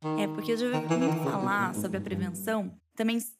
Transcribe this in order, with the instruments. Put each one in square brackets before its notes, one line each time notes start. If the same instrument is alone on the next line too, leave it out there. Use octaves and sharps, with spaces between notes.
[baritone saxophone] D#3
D#3
E3
E3
D#3
C#3
B2
A#2
G#2
G2
G2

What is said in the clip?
É, porque eu já ouvi muito falar sobre a prevenção, também,